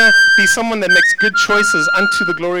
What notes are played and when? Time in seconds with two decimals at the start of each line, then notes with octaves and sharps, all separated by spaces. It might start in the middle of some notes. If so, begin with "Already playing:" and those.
Already playing: G6
0.89 G6
1.03 A#6
1.18 G6
1.34 F6
1.49 F6